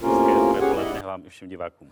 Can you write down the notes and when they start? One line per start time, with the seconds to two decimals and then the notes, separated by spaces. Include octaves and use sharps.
0.02 A2 C3 A#3 C#4 F4 A#4
0.60 B3 C#4 G4 G#4 F#5 G#5
0.77 E4 D5 D#5